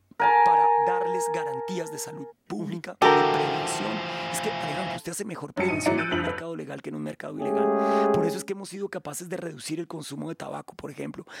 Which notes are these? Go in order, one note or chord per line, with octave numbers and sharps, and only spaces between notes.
A#4 G#5 A5
D3 E3 F3 F#4 G4 A4 A#4 A5
F#2 F#3 G3 A5 C#7
A#1 D#4 D#7
G#2 E3 F#3 D5 A#5 C#7
E6 F#6 G6 A6 D7 D#7
F1 G2 F3 F7 F#7
B4
G#3 A3 C#4 G4 G#4